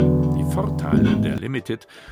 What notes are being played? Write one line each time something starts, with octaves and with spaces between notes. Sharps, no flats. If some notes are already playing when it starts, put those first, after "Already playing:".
Already playing: E2 D3 F#3 B3 D4
A1 G#2 G#3 B3